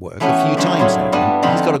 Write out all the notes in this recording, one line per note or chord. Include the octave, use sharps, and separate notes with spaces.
E3 A3 B3 C#4 F#4 G4
D3 G3 C#4 C5 D5 E5
A2 F#3 C4 E4 F4 G#4
G2 G3 B3 D4 A4
F2 D3 C4 D#4 F4 B5